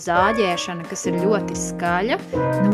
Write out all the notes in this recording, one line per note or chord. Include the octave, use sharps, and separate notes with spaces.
C#5 D5
F3 C4 D#4 A#4
C3 D#4 B4 C5